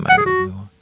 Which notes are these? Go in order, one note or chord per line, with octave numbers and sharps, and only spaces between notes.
F#5
G#4
F#4